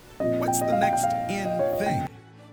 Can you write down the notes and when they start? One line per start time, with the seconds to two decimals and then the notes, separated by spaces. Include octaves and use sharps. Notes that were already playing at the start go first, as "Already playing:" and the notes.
0.20 A#2 F3 C4 D#5
0.48 G5
0.61 D#5
0.72 F5
0.83 G5
0.93 G5
1.03 F5
1.45 D#5
1.59 C#5
1.73 D#5
1.86 C#3 F3 A#3 G5